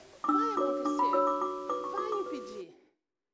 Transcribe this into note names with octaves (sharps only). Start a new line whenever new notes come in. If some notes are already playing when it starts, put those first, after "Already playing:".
D6
D4 E6
F#4 A#4 C#5 D6
D4 D6
B5
F#4 A#4 C#5 E6
D6
F#4 D6
B4 D6
C#6
F#4 D6
D6
B4